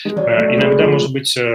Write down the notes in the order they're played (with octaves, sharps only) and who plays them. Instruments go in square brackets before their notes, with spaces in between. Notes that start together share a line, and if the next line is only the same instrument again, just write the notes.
[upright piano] G#3
[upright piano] F#3 [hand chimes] D5
[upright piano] F#3 A3
A3
[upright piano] G#3 B3 [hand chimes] G#4
[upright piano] F3 G#3